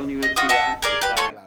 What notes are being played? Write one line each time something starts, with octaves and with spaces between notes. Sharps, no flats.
D#5
F4 F#4 D#5 D#6
D#5 E5 F#5 A5
G#4 A#4 D5
G4 B4
A3 A4 C#5 C6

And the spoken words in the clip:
universidad está